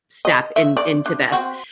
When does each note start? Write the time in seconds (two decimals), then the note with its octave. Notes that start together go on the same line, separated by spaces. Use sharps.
0.25 D#5
0.56 E5
0.77 D5
1.06 D4
1.32 C4 F#4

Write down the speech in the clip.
step in into this